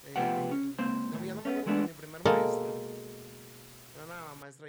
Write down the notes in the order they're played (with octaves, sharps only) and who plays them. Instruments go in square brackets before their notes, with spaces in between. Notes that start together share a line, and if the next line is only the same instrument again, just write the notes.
[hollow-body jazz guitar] C3 F3 A3 B3 G4 F#5
C#4
C#2 A#3 C4 C5 C6
D#2 A2
B3 C#4
E3 G#3 A3 B3 D4
[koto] B2 G#3 A#3 A4